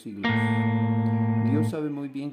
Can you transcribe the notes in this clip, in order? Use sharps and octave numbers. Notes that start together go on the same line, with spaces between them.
A2 A#3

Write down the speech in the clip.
siglos. Dios sabe muy bien